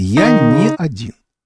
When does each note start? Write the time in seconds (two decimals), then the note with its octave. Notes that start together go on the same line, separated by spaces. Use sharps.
0.17 D#3 D#4
0.52 C#3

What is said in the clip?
Я не один.